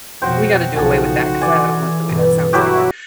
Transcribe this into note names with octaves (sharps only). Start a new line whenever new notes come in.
F2 B2 F3 F#3 C4 F#4 C5 G5
B1 C#3 F3 D#4 F#4 A4 G#5
E3 C5 D5 G#5
G1 B2
F#3 E4 F#4 G4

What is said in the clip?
we got to do away with that because I don't like the way that sounds anymore.